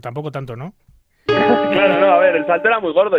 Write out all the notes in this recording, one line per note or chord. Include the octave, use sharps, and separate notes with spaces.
D4 G#4